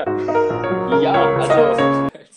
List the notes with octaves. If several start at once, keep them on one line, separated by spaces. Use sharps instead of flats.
G#2 F#4
D#4
A#4
A#1
C#5
F#3
C#3 A#4
C#2 C#5
A#4
C#2
D#5
A#3
C#3 C#5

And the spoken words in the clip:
Ja, also